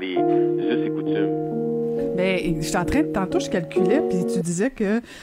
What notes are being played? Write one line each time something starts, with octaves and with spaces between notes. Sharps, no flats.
D#3 F4
D#3
D#3
A#3
C#4
D#3
D#3
C#4
A#3 F#4
A#3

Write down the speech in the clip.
les us et coutumes. Ben, je suis en train de, tantôt, je calculais, puis tu disais que,